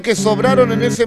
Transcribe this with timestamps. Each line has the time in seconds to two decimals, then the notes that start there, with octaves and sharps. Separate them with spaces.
0.18 C#3 G3
0.47 G3
0.75 G#3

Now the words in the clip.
que sobraron en ese